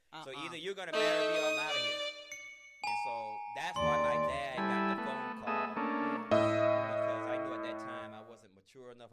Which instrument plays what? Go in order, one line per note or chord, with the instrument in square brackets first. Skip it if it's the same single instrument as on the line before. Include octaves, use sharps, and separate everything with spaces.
[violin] A3 E5 [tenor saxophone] D#4
[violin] D#6
D5
[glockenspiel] C#7
G#5 A#5
[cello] D#2 D5 [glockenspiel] C6
[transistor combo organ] G3 E4 A4 G#5 B5
A3 B3
A3 B3 G#4 D#5 E5
A3 A#3 C#4 D4
[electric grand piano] A2 D#5 E5